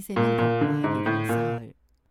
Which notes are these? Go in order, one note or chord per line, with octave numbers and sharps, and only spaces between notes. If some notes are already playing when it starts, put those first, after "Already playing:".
A#2
A#2
D3
G#2
A2
A#2